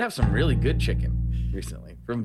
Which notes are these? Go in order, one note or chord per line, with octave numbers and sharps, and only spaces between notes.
A#1 D#3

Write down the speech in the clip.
have some really good chicken recently from